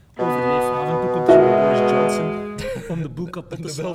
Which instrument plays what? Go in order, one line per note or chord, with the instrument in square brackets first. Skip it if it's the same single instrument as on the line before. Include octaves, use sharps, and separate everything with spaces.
[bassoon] B2 [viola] B3
[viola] G#3 [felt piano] F#4 A#4 D#5 [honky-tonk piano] E5